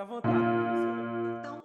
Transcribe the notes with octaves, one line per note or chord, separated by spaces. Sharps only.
A#2 F4